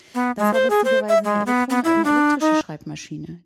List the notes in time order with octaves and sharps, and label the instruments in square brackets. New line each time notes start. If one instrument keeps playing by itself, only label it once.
[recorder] B3
G#3
C5
G#4
C5
E5
G#3
B3
B3
E4
D4
D#4